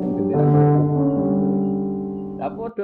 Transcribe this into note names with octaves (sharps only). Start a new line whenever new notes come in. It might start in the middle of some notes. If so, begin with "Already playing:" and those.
Already playing: F#3 D4 G4
G4
D3
D3
D3
C#4
G3
C#4